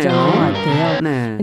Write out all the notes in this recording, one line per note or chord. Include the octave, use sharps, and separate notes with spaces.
A#3 C5
D#3 G3
G2
A#4
C3 A5
B3 C#5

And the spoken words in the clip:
지점인 것 같아요. 네.